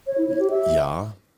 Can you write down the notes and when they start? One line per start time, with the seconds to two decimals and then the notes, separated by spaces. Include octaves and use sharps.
0.07 C#5
0.18 E4
0.29 C#5
0.40 G4
0.51 E5